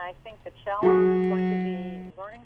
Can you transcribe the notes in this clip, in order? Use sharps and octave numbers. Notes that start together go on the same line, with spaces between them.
F#3 F#4 G#4